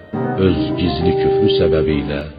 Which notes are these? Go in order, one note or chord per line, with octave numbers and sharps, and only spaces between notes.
C3 D#3 G3 A#3
B3
C4
D4
D#4
D#4
E4
F4
G4
D3 G3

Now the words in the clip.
öz gizli küfrü səbəbilə